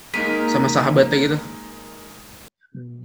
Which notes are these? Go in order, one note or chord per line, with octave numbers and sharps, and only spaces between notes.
G#3 A#3 D#4 A#4 B6 D#7